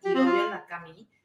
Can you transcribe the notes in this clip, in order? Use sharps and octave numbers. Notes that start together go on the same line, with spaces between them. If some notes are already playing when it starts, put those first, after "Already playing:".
G4
C4
F4